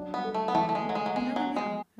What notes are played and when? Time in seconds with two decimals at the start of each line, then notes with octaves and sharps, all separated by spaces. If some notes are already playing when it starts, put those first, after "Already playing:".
Already playing: F#3 D4
0.14 B3
0.24 A4
0.34 A3
0.48 B3
0.54 E3 A3
0.69 A3
0.75 G#3
0.85 F#3 A3
0.95 G#3
1.06 F#3
1.16 G#3 B3
1.36 F#3
1.46 F#4
1.56 G#3